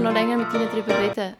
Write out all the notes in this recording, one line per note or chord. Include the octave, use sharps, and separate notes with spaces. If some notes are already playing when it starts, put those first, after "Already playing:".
Already playing: C#3 G3
F4 A4
A#2 F3 A3
A#4 D5
A#2 G3 A#4 D5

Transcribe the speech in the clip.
noch länger mit Ihnen darüber reden.